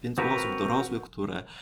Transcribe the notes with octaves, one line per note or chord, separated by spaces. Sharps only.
C4 F#4 A#4 B4